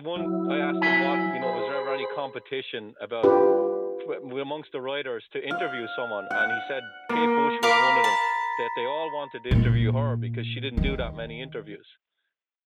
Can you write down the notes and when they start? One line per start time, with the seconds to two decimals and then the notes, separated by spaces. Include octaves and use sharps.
0.16 F#3 E4
0.81 E5 G#5
1.41 G#4 C5 B5
3.23 D4 F4 G4 B4
5.51 F5
6.31 F#5
7.09 A#3
7.63 A#4 F5 A#5 B5 D6 B6
8.04 A5
9.51 A#2 A#3
10.77 D#3